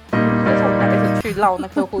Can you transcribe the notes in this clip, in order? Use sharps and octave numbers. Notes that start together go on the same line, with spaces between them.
A#2 G3 A#3 D#4 D#5
A#2 G3 A#3 D#4 D5
A#2 G3 A#3 D#4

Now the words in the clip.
明明就是我们两个一起去 绕那棵